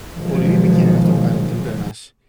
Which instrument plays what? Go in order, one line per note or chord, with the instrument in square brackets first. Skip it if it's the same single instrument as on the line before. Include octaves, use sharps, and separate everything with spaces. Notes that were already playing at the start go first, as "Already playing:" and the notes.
[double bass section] B2 D#3 F3 F#3 G#3